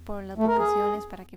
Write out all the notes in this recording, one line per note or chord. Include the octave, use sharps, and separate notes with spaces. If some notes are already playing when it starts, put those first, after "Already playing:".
A3
A#4
G#4